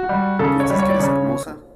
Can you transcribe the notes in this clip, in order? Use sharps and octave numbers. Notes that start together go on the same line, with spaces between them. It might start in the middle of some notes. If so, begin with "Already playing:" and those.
Already playing: F#4
G3
C#3 A4
C#5
G3
C#5
D5
C#3 C#5